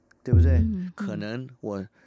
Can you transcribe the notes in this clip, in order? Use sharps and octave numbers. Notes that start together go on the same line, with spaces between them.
E2